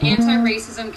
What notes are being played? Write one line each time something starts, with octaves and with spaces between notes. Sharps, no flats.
D3
G#3
A#3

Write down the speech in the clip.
Anti-Racism